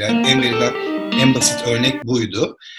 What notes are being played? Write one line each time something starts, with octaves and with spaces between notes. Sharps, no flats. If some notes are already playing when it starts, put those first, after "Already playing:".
A#3
G4
A#4
G4
A4
G4
G4
D#4
G3
A#3
D4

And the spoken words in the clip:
Yani en verilen en basit örnek buydu.